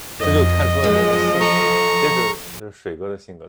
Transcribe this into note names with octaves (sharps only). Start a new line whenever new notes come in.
F2 D#5
F#2 F3 G#3
A4 A#5 C#6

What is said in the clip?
这就看出了人的性格，这是这是水哥的性格。